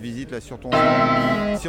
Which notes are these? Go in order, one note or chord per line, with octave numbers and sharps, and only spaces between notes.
B2 D#3 G#3 C4 F4 D#5 E5